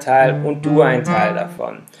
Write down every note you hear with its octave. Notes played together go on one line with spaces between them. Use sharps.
D3
D#3
F3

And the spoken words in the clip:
Teil und du einen Teil davon.